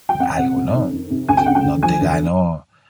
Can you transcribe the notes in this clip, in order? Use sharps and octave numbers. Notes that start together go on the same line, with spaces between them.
G5
F2 F#5
C3
F2
D#3
F2
C3
D2 G#5
G5
C#3 F#5
G5
D2
F3 G#5
D2